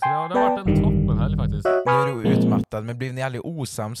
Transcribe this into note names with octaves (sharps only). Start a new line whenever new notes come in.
G5 G#5 C6
B3 B4 D5 G5 A5
G#1 F#2 D3 D#3 G3
F#4 C#5 D#5 E5 F#6
B4 G#5 B5 C#6 D#6 F6
A#2 F3 G#3 A#3 C4